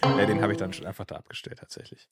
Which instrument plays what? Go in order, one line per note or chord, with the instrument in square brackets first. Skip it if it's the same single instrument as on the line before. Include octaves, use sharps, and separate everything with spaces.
[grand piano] C#3 [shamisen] C4
[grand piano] E3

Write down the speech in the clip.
Ne, den habe ich dann schon einfach da abgestellt tatsächlich.